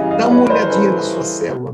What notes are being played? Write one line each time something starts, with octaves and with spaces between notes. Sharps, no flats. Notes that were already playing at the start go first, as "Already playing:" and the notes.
Already playing: C#3 E3 G3 D#5 F5
D#5 F5
B4 C#5
A#4 C5
C#3 E3 G3 A4 B4